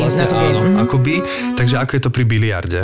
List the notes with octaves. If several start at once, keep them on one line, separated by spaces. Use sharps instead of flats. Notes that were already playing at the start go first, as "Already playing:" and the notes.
Already playing: F#3
C#4
B3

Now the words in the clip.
vlastne na tú game. Áno, Mhm. akoby, takže ako je to pri biliarde?